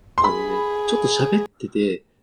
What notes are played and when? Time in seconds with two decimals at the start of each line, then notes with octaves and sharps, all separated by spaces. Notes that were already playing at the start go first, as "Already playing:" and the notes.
0.18 C6
0.24 G#4 B5